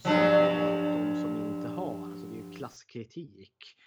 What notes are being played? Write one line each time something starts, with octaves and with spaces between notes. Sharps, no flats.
G2 F3 F#3